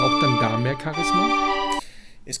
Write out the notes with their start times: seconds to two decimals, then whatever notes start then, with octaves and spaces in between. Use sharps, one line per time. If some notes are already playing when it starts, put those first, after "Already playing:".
Already playing: D4 A4 D6
0.93 D4 G4 D6
1.49 B5